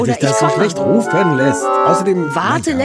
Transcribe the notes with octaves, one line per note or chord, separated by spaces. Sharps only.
A4 C#5 E5
C#3 G3
F4 A4 F#5
A3 C#4 F#5
C4 D4 G4 C#5
A#4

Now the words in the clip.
oder sich das ich so komme. schlecht rufen lässt. Außerdem. Warte na ja.